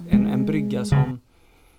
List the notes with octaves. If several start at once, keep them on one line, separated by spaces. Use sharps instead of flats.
G#3
C#3